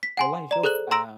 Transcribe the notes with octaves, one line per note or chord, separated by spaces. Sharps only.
B6
F#5 G#5 C6
D5 A#5
G#4 A4 C5 F#6 F#7
A#5 C6 E6 A#6 D7